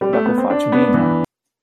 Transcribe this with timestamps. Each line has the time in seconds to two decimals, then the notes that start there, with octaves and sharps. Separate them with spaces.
0.01 G3
0.13 A3
0.26 B3
0.38 C4
0.50 D4
0.72 B3
0.94 E3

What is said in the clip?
Dacă o faci bine,